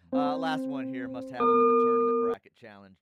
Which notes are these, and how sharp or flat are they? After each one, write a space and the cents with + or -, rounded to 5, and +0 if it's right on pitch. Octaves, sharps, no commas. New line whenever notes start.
C4 +15 C5 +0
B3 +0 A#4 -15 D#6 -45